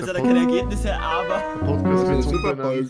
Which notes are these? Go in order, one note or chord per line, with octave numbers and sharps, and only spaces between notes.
B3
A1
D5
B4
D#4
F#2
F#3
B1
D#6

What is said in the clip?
jetzt der, leider Pod keine Ergebnisse, aber. der Podcast wird umbenannt.